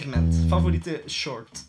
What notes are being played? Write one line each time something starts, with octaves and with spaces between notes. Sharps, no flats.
E2